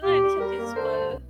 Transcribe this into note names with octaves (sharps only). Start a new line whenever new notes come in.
A#2 G4
G3
G3 A#4
A#3
D3 C5
G2